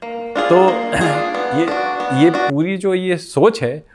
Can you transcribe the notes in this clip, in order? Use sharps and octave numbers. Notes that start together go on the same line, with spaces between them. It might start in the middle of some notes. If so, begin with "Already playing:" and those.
A#3
D4 F4 G#4
A#3
D4 F4 G#4
B3
D4 F#4
B3
D4 F#4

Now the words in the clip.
तो ये ये पूरी जो ये सोच है